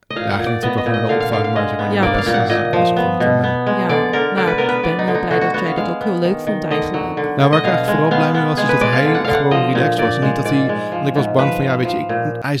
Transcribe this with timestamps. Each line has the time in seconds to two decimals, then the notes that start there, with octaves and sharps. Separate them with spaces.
0.10 D#5
0.16 A#2 F5
0.31 F#5
0.39 A#2
0.46 D5
0.63 B3 D#5
0.78 D#5
0.86 A#2
0.94 D#5
1.09 D3 F5
1.20 F5
1.32 D3 F5
1.44 F5
1.56 G#3 D#5
1.79 B3
2.02 A#3 D5
2.18 F5
2.26 A#2
2.34 F#5
2.50 A#2 D#5
2.73 F3
2.96 B3
3.20 B2
3.44 B3
3.66 G#3
3.89 D3 D5
4.13 D3 A#4
4.37 D3 D5
4.47 B4
4.58 B3 A#4
4.69 B4
4.83 B3 D5
4.99 D#4
5.08 D3
5.14 D#4
5.31 D3 F#4
5.41 F#4
5.54 B3 F#4
5.66 F5
5.77 G#3 F5
6.01 B3
6.24 D#3
6.47 D#3
6.71 D3 D#5
6.94 F#3
7.17 D3
7.41 D3
7.53 D#5
7.64 B2 F5
7.88 G#3
8.11 B3 F5
8.35 B3
8.57 G#3 G#4
8.69 B4
8.81 G#3 D5
8.93 F5
9.05 D3
9.15 F#5
9.24 D3 F5
9.34 F#5
9.51 F3 D#5
9.75 A#2
9.98 A#2 D5
10.22 G#3
10.45 G#2 D5
10.69 G#3
10.92 F3
11.16 G#2
11.38 F3 B4
11.62 F3
11.85 F3
12.09 A#2